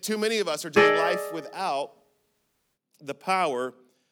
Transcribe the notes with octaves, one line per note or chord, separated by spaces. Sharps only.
G#4 A4 D5 D#5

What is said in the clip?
too many of us are doing life without the power